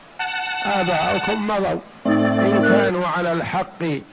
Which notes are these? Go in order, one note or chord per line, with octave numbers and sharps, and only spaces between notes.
F#5 A5 F#6
A2 A3 C4 D#4 D5
D#4 A#4 F#6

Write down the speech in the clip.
آباؤكم مضوا. إن كانوا على الحق